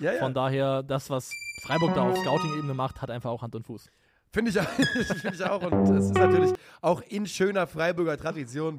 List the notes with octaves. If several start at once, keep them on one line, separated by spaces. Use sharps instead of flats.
D7
B5
F#3
A#5
D#6
G#6
G2
F#4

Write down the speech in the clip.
Von daher, das, was Freiburg da auf Scouting-Ebene macht, hat einfach auch Hand und Fuß. Finde ich, auch- finde ich auch. Und es ist natürlich auch in schöner Freiburger Tradition.